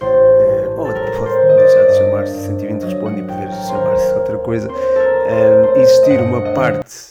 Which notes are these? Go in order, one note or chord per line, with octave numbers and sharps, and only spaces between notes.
A1 C5
A2
A4
G3 A#4
C5
D#3
D#5
D5
D5
G2 D#5
G2
F#3 D#5
F#5
A1 G5
A#4
C5
D#2 A#4
A#3
C4 C5
A4 A#4
C4
C5
A3 C5
D#5
G2 F#5
D#5
D#3 F#5